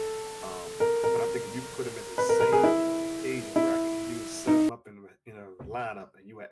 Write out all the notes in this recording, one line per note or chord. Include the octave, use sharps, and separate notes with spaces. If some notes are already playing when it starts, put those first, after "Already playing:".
Already playing: A4
A#4
A#4
B4
A#4
A#4
G#4
E4
E4
D#4